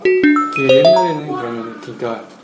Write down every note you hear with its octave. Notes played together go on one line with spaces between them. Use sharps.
F#4
D4
E6
D#7
C5
E5
A#5